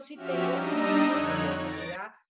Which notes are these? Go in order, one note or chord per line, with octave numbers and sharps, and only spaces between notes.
F3 C#4 F#4 G4 E5 F6
G3 D4 D#4 D#5 A#5 E6
F2 D3 D#4 C#5 F#6 G#6
A6 A#6 D7